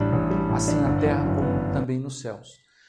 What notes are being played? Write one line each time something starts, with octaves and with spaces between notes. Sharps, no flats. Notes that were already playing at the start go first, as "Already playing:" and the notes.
Already playing: A1 A2 G3 D4
A1
G3
A2
D4
G1
E3
F#2
B3